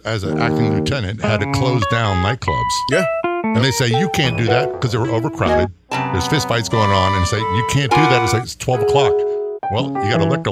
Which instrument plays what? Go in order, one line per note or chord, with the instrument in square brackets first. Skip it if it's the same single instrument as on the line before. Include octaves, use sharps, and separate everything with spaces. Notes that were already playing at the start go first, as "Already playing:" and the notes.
[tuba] D#2
[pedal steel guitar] G#3
C#3
C#5
G#4
B5
E5
F4
A3
A#4
[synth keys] A4 G5
C#2 E3 D#7
F4 F#4 A4 B4 E5 F#5
F2
E4
G#1 A#3 F#4 D#5 G#5 G#6
[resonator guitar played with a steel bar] F#2 C3 A5 [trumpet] B3
[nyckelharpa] D5 [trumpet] B5
[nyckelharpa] A4 [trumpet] B5
[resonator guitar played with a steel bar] F4 A#4 G#5 [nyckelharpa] F#5 D6 [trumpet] B5
[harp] F#4 G#4 A#4 E5 F#5 B5
[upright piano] G5
C#3
G4
E3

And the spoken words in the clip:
as an acting lieutenant, had to close down nightclubs, yeah, and they say you can't do that because they were overcrowded. There's fist fights going on, and say you can't do that. It's like it's twelve o'clock. Well, you got a liquor